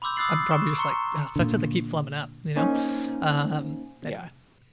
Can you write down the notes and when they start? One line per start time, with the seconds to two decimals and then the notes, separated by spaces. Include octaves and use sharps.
0.02 B5 C6 D6 E6 G6
0.16 D#6 E6 F#6 A6 C7 F#7
0.51 C#6 E7
0.78 A#5 C6 C#6 C#7
1.36 A#2 D3
2.56 A#3 C#4 D#4 C5 G#5